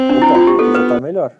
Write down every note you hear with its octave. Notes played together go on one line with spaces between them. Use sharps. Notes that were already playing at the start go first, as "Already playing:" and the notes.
Already playing: C4
D4
E4
F4
G4
B3 A4
B4